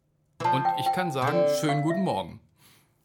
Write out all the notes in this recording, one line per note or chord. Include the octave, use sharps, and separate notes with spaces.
E3
F3 A5
G5
G5
C3
D3
F5
E5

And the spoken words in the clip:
Und ich kann sagen, schönen guten Morgen.